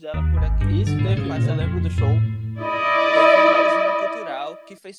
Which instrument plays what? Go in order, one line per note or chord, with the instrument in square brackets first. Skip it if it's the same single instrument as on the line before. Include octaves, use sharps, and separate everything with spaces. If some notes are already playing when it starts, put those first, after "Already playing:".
[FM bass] D#2
G#1
G2
D3
A2
C#3
A#2
F2
A2
[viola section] E4 D5 D#5